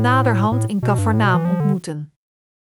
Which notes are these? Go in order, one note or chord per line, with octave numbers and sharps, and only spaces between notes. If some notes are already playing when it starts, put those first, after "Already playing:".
Already playing: A2
A2
B2
G2
A2
B2
E3
F3
D3